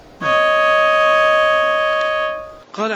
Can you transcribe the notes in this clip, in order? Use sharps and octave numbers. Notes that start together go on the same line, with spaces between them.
C#5 D#5